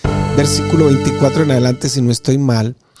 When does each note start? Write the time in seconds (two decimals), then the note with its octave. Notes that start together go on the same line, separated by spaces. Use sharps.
0.04 G1 D4 A4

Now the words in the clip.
versículo 24 en adelante, si no estoy mal,